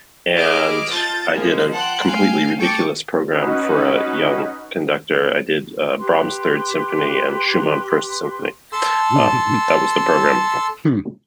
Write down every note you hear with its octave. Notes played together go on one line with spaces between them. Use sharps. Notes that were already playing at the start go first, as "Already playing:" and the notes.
G#4 B4 D#5 E5 D6 F6
F4 A4 G6 A6
F3 G#3 A#3
F#5 G5 A5 C6 F#6
A3 F5 G5 G#5
A4 G5 C#6 D6 A6
C#4 D#4 F#4 B4
G4 B4 C6
A4 A5 C6 E6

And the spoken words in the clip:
and I did a completely ridiculous program for a young conductor. I did uh, Brahms' Third Symphony and Schumann First Symphony. Uh, that was the program, hmm.